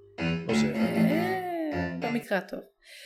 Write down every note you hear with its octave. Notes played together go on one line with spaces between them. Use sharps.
E2 E3
D2 D3
A2
A#1 A#2
A1 A2
A1 A2
F2
D3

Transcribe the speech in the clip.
או זאבים. אה, במקרה הטוב.